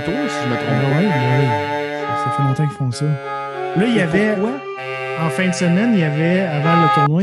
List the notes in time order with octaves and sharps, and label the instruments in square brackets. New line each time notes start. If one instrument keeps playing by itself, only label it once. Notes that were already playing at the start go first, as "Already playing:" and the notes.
Already playing: [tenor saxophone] D3
[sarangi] G#4
A4
G#4
[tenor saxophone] C#3
[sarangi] G#4
F#4
G4
[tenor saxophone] C3
[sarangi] G#4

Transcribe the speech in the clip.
Tour, si je me trompe Ben pas. oui, ben oui. Ça, ça fait longtemps qu'ils font ça. Là, il y avait. Pourquoi? En fin de semaine, il y avait, avant le tournoi,